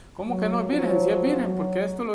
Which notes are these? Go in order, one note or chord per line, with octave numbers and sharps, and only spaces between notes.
F#3
F3 F#3
F#3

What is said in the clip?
¿cómo que no es virgen? Si es virgen, porque esto lo